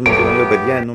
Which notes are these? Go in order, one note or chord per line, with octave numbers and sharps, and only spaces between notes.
F#2 E3 A3 B3 G4 C#5 D7